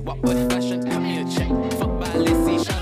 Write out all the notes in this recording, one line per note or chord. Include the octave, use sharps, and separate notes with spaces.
B2 B3
C3 F3
B2 A3 C4
A2 E3 B3 D4
C4 E4
D4 F4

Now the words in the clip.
Walk with fashion, cut me a check. Fuck by Lissy, shout